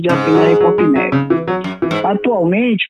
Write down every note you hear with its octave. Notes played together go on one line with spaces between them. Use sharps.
G#2 C#3
F#3
F#3
G#3
F#3
C#3
E3
F#3
F#2
E3
G#2